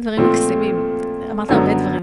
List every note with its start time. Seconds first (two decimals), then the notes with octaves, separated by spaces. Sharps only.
0.17 A#2 F3 A3 C4 F4
1.49 F#2 D3 F#3 B3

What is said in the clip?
דברים מקסימים. אמרת הרבה דברים,